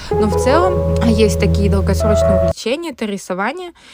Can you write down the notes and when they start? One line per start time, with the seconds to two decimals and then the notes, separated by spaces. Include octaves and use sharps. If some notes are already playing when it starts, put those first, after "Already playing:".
0.11 E2 E3 G#4
0.32 B4
0.53 C#5
0.74 E2 E3
1.37 E2 E3
2.00 E2 E3 E5
2.21 C#5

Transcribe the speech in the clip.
Но в целом есть такие долгосрочные увлечения, это рисование.